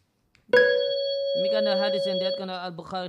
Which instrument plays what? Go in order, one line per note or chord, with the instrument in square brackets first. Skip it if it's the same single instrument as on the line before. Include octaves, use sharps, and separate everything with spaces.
[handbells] B4 G#6 [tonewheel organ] C#5